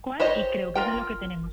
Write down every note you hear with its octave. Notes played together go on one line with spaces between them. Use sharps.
G4 C5 C#5 D#5
F4 A#4 G5